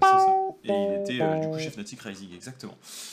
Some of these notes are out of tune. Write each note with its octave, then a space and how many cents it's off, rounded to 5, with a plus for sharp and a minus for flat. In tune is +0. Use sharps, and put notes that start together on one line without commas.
G4 -40
G3 +30
D#3 +25